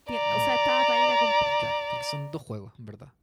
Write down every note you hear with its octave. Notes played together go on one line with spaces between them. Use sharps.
D5 A#5